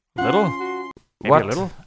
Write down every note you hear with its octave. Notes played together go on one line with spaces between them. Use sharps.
C#4 F4 F#5 C6
F#4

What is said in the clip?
a little. Maybe What a little.